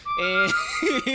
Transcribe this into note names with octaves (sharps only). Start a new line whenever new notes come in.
D6
F6
F6
D#6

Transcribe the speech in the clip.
eh,